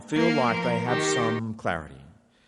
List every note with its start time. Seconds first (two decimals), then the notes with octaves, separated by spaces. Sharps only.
0.15 A#3 A#4
0.51 F3
0.87 D#3 G4